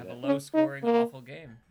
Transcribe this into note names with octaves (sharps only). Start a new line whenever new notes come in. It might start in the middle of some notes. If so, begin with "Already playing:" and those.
C#4
D#4
A#3